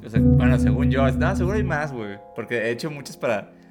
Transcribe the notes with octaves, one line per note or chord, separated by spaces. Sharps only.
D#2 C#3 B3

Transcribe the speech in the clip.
O sea, bueno, según yo. No, seguro hay más, güey. Porque he hecho muchas para,